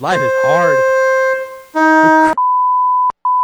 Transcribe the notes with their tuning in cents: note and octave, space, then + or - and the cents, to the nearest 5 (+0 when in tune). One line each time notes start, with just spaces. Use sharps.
C5 +10
D#4 +25